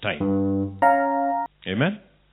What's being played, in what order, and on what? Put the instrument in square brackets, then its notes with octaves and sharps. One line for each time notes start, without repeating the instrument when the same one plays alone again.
[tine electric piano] G2
[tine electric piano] C#4 [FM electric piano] F5 A#5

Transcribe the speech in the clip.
time. Amen?